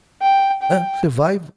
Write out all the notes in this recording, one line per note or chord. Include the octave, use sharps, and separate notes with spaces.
G5
G5